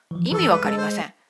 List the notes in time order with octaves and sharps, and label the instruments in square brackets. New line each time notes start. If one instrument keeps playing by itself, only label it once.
[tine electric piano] E3
F3
[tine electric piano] E3 [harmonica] A4
[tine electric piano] G#3 [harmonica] B4
[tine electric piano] G#3 [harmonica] A4
[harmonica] C5